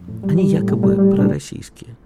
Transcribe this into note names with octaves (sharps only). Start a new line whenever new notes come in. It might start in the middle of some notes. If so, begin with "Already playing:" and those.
Already playing: F2
A2
G3
G3
A2
A2
G3
G3
A2
D4